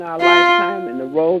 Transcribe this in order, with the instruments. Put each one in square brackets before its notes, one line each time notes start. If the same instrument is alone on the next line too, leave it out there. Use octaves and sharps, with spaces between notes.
[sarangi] F4